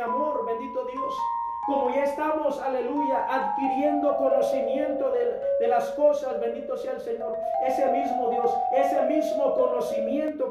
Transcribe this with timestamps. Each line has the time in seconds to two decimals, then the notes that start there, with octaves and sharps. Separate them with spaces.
0.07 B5
0.97 C6
1.18 A#5
1.63 G#5
1.85 A5
2.97 A#5
3.20 A5
3.42 G#5
3.64 G5
3.86 F5
4.09 E5
4.27 C#5
4.31 D5
4.53 C5
5.42 C#5
6.31 D5
7.20 E5
7.34 E5
7.43 F5
7.54 G5
7.65 F#5
7.87 F5
8.09 F#5
8.32 G5
8.44 G5
8.54 F#5
8.76 F5
8.95 D#5
8.99 E5
9.29 D#5
9.58 D5
9.88 C#5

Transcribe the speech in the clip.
amor, bendito Dios como ya estamos, aleluya, adquiriendo conocimiento de, de, las cosas, bendito sea el Señor, ese mismo Dios, ese mismo conocimiento